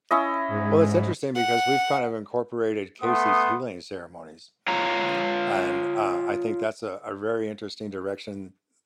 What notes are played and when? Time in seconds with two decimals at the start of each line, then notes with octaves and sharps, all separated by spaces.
0.11 C#4 E4 D#5
0.48 G#2
1.35 F#5
3.02 A3 B3 F#5 C6 D#6
4.68 F4 C#5 F5 A#5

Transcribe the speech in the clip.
Well, that's interesting because we've kind of incorporated Casey's healing ceremonies. And uh, I think that's a, a very interesting direction